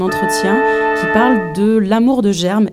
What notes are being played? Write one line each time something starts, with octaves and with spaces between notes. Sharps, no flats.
A3 D4 A4 D#5 A5